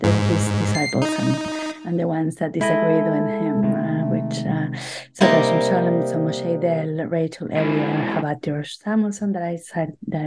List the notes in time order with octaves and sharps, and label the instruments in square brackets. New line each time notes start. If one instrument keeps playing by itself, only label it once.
[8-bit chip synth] G#2
C7
D#4
[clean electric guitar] G#3 D#5 [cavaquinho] E4 [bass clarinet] A4
[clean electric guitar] C3 D#3 G#3 [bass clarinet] A3
[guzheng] C3 G3 A#3 D#4 G4 A#4
[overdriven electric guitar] G#2 E3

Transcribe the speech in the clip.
His disciples and and the ones that disagreed with him, uh, which uh, so Gershom Scholem, so Moshe Idel, Rachel Elior, Hava Tirosh Samuelson that I said that